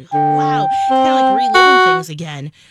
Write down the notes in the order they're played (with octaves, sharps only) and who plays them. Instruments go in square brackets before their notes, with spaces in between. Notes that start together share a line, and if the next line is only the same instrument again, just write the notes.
[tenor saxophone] D3 [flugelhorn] G5
[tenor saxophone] C4
F#4